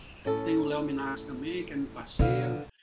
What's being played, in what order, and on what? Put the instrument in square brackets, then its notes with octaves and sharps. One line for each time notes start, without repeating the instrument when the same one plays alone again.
[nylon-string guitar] A2 C#4 A4
[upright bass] B2 [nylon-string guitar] D3 B4 F5